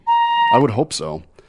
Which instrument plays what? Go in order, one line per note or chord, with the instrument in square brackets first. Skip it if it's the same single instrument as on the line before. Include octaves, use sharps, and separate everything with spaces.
[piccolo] A#5